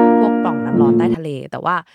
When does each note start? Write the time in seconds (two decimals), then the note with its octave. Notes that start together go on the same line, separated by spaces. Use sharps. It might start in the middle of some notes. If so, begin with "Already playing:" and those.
Already playing: A#3 D4 F4 A#4
0.72 A#2 F3 A3